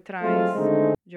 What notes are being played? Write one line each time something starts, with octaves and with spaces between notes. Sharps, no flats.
F#3 G#3 A3 C4 F4
D3 D#3 G#3 A3 C4 D#4